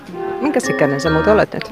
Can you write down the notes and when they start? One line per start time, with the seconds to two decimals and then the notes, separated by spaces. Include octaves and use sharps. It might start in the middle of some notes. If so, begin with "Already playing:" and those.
0.12 F4 G4
0.63 C4 G#4 C#5 D6 A6 A#6
1.05 D#2 D#4 D6 F6 G6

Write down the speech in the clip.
Minkä ikäinen sä muuten olet nyt?